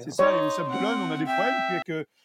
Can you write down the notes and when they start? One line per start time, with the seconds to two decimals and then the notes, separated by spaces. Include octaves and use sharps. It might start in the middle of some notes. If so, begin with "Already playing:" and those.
0.19 D#4 C#5 C6
0.68 C4 F#5
1.27 E5 G5